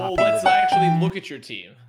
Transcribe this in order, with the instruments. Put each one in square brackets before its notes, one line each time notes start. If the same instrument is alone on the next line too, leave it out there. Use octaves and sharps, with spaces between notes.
[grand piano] E5
F#5
[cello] E3 [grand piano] G5